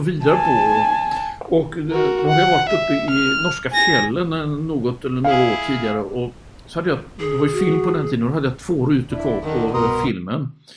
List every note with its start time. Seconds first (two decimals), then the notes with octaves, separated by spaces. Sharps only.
0.24 G#5 A5
1.91 F#4 A#4
2.27 F#5
2.69 E5
3.10 F6
3.72 G#5 A#6
5.24 E4 G#4 F5
7.20 G#4
7.53 F#4
9.10 E1 D4 E4
9.44 D3 D#3
9.74 C2 G2 B2 F#4 A#4 A#5 C6 D#6